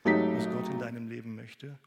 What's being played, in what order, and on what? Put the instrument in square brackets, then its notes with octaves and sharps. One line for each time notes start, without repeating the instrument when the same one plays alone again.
[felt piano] G#1 F#3 A3 D#4 G4 B6